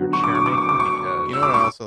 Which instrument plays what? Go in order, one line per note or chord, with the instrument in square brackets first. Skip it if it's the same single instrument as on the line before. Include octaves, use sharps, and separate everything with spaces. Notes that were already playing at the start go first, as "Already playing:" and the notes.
Already playing: [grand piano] D3 F#3 B3 F#4
[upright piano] C#6
D6
C#6
D6
C#6
D6
C#6
E6
D6
C#6